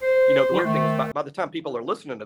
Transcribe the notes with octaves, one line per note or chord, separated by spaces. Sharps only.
C5
D#3 A3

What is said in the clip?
You know, the Well- weird thing is, by, by the time people are listening to